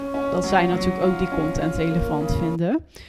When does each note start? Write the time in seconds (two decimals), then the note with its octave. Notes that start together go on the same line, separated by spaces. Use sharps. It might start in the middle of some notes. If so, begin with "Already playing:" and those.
Already playing: C#4
0.14 C#4
0.43 F#3
0.72 F#3
1.02 F4
1.32 C#4
1.61 F4
1.91 A#3
2.21 C#3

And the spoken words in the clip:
dat zij natuurlijk ook die content relevant vinden.